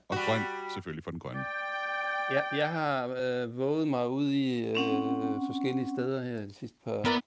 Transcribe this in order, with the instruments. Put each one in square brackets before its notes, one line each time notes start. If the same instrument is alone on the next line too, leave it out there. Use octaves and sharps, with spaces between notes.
[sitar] G3 F#4
[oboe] D5 [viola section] G5
[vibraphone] C4 C#4 F#5
[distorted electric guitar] B3 [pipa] E4 A#4 D5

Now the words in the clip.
og grøn selvfølgelig for den grønne. Ja, jeg har øh, våget mig ud i øh, forskellige steder her de sidste par,